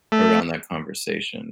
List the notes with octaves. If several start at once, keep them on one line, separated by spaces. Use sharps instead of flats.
A3